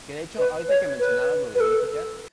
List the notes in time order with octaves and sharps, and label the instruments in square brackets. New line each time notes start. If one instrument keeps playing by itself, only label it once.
[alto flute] B4
C#5
B4
B4
A4